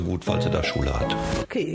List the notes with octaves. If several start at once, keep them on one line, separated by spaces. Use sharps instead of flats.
B2 G#3 D#5
E5
F#2 E3 A3 C#5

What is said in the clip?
gut, weil sie da Schule hat. Okay,